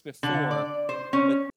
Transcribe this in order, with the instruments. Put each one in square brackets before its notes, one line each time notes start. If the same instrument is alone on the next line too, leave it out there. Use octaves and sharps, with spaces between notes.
[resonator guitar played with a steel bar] D3
D5
C5
C#4